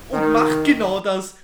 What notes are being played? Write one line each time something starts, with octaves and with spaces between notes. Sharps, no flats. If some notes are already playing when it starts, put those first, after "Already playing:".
D#3